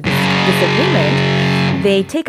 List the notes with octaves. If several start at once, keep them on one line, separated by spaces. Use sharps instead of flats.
F#2 C#3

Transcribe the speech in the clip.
dis- disagreement, they take